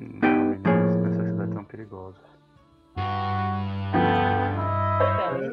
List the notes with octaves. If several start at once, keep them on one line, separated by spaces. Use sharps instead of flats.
B3 D#4 G4 B4 G5
A2 F3 A#3 G#4 C#5
G2 F#4
D2 C#3 F3 B3 A4 G5
E4 D#5
C5 C#5